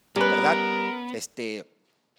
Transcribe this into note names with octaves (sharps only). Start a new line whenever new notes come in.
G3 B3 C#4 A#4 B4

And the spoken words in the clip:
¿verdad? Este,